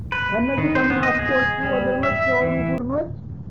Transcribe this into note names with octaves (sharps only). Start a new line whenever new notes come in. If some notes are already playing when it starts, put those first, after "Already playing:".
B4
D#3
C5
B3
D#5
G#4
G3
E5
E3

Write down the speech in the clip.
ከእነዚህ ከሙናፊቆቹ ወገኖች የሆኑ ቡድኖች